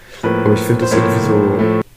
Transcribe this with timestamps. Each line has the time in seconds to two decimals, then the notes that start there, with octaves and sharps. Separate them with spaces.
0.23 A2 F3 A#3 B4
0.82 C5
0.91 A2 F3 A#3 C#5
1.59 A2 F3 A3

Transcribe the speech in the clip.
Aber ich finde es irgendwie so,